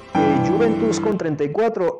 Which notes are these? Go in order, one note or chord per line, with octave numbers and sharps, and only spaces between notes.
G2 E3 G5